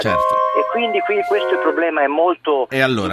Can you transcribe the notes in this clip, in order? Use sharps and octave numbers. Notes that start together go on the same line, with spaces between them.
C5 D#5 C6 C#6
F5
F#4 A#4 C5 D#5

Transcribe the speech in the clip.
Certo. E quindi qui questo problema è molto allora?